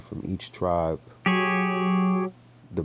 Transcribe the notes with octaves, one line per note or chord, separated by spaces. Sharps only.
F#3 G4 G#4 C#5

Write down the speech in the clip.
from each tribe, the